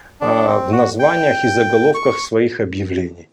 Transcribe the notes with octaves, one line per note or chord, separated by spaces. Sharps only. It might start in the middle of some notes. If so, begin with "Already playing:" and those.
D4
C4
F#4
G5
C#6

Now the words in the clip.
а, в названиях и заголовках своих объявлений.